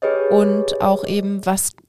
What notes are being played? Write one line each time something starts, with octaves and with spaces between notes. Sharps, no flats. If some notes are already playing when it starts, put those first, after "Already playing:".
G4 G#4 B4 C#5 D#5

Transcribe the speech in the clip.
und auch eben, was